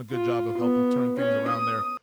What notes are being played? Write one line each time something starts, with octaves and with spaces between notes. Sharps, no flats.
F4
B3
C#4
D#6